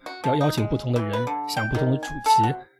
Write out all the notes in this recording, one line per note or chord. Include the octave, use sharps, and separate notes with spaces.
F#4
F3
D#4
G#3
E3
B4
D3
G5
D#3
G#5
A4
F#4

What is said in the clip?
要邀请不同的人，想不同的主题